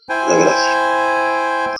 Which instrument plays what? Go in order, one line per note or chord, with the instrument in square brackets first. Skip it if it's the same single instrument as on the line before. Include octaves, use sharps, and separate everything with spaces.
[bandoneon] E4 C5 G5 G#5